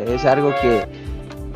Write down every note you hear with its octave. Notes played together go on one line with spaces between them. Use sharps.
G4
C#5 F5